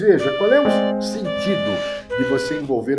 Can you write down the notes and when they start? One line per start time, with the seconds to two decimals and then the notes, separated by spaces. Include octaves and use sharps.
0.19 D5
0.65 G#3 C4
1.24 D5
2.10 B4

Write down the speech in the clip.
veja, qual é o sentido de você envolver